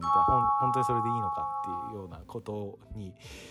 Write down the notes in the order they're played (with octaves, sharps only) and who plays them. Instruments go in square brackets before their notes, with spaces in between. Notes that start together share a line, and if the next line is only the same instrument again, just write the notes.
[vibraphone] G#5 C#6 E6